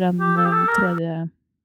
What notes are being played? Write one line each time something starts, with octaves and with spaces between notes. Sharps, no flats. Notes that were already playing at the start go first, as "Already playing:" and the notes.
G4
A4
G4
A4
A#4